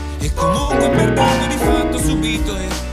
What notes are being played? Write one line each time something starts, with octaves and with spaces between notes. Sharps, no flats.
B4 C#5 C6 C#6
A#3 B3 C#4 F#4 G#4
B2 E3 G#3 A4
G#1 A#2 C5 G5 A#5 F7
A#3 B3 D#4 E4 G#4
D#3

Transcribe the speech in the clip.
E comunque per dato di fatto subito. E